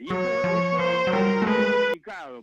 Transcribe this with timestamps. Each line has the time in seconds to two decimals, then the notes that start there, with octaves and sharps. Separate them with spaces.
0.10 F#3 C#5
0.44 F3
0.79 F3 C5
1.07 F#3
1.13 G3 A#4
1.42 A3
1.47 G#3 B4